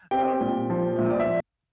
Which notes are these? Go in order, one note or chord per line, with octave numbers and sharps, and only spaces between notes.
C4 G4 G5
A#2
F3
A#2
D5
E5